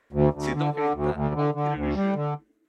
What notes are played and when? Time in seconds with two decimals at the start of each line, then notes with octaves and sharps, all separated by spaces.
0.13 D2
0.33 D2
0.53 D3
0.74 D3
0.94 D2
1.14 D2
1.34 D3
1.54 D3
1.75 D2
1.95 G3
2.15 D3